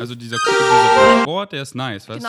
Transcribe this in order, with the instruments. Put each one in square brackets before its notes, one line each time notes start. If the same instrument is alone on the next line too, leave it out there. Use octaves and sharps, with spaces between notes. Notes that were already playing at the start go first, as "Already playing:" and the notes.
[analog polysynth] D#6 G6
G4 A#4 F6
[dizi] A5
C5
[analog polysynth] A#3